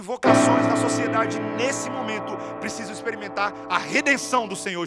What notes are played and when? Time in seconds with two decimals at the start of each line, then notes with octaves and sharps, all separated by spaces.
0.24 A#1 A2 A3 C4